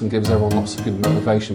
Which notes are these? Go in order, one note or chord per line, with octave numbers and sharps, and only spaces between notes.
F#2
G#2
G#2
A#2 D#3